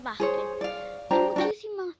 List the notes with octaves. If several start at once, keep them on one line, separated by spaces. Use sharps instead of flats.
G#4 C5 C#5
D5 F5
D4 G4 C5 A#5
D4 F#4 G5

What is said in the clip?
básquet. Y muchísimos